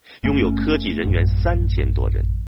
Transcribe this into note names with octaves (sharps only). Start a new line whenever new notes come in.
F#1 A3 C#4
A1 F#2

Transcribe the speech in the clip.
拥有科技人员三千多人，